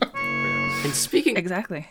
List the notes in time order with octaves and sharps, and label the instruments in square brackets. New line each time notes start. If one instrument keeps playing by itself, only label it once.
[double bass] F#1 [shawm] C#5